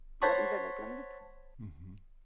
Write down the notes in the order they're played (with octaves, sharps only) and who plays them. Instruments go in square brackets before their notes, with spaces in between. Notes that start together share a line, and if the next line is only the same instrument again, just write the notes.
[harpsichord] C5 C#5 F#5 A5 B5 C#6